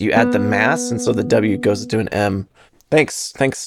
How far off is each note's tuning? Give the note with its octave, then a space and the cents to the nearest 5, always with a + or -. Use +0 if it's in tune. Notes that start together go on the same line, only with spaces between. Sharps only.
B3 -10